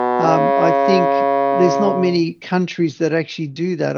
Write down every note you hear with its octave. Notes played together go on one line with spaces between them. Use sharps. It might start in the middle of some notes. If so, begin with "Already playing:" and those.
Already playing: B2
C#3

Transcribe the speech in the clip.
um, I think there's not many countries that actually do that.